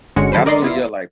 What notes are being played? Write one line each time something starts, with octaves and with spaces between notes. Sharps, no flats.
G1 D3 G#3 C#4 F#4 C#7
D#3 F#3 A4 B4 C5
A#4 D5 D#5 C6
B3 E4 F4